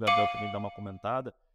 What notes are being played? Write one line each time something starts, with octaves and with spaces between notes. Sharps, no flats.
F5 D6 C#7 D#7 F#7